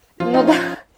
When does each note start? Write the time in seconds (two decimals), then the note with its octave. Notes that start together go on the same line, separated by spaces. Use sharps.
0.20 F3 F4
0.34 D#4
0.42 C#4
0.48 F4